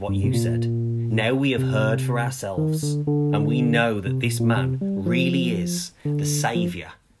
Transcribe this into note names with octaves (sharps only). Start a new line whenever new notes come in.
G2
C3
A#2
C3
D#3
D3
D3
C3
A#2
A#2
C3
G3
F3
D3
F3